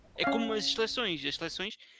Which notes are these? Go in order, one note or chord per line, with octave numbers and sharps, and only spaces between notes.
C#4 F5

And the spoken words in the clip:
É como as seleções. As seleções